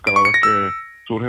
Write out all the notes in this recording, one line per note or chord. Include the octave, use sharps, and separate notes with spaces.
D7
C#6
C#7
A#6
E6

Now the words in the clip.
cada vez que surge